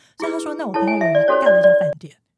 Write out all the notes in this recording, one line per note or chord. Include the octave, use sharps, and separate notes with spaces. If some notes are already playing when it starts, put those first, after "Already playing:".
E4 G#4 B4
E4 A4 C#5 A5
G#5
E5
D5
C#4 F#4 A4 C5 C#5
D5
D5